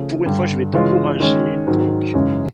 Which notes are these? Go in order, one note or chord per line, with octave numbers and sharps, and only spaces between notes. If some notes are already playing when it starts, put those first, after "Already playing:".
Already playing: C#3 F3 A3 C#4
G2 D3 G3
C#3 E3 G#3 C#4 F4
D#3 G#3 C#4
G#2 D#3 F#3
F#2 C#3 E3 G#3 C#4